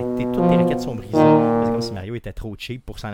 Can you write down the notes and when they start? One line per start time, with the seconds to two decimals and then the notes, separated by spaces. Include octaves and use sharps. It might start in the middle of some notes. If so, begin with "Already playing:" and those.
Already playing: B2
0.38 F3
1.13 A#2 D#3